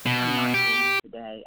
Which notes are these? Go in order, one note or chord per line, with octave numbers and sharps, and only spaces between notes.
B2
G4